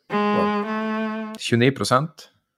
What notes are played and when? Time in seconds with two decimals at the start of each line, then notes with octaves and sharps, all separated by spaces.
0.10 G#3
0.66 A3